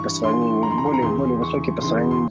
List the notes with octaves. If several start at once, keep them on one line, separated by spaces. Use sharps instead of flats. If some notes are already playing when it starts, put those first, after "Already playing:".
Already playing: G2 E3 C#6
G2 E3 C6
A#5
C6
A#5
C6
A#5
E2 C#3 E3 C6
C#6
E2 C#3 E3 C6
C6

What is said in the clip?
по сравнению, более, более высокий по сравнению